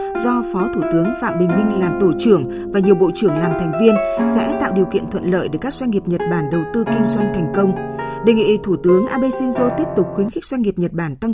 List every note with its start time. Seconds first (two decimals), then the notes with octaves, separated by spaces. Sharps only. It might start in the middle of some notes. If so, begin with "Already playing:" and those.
Already playing: G4
0.15 F4
0.59 F4
0.82 E4
1.05 F4
1.27 E4
1.49 G#2 G3 C4 F4
1.83 F4
2.83 G4
3.28 E4
3.36 G#4
3.43 G4
3.51 F4
3.73 E5
3.88 E5
3.95 C#5
4.17 E2 E3 A#3 C#4 G#4
4.52 G4
6.20 G#4
6.53 G#4
6.86 C#3 E3 A#3 C#4 G#4
7.20 G#4
7.54 G4
7.76 G#4
7.99 A#4
8.88 C5
9.10 C5
9.33 G4
9.55 F2 C#3 E3 G4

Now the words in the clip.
do Phó Thủ tướng Phạm Bình Minh làm tổ trưởng và nhiều bộ trưởng làm thành viên sẽ tạo điều kiện thuận lợi để các doanh nghiệp Nhật Bản đầu tư kinh doanh thành công. Đề nghị Thủ tướng Abe Shinzo tiếp tục khuyến khích doanh nghiệp Nhật Bản tăng